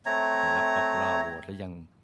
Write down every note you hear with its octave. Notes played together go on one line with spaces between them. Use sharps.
A3 C4 C#5 A#5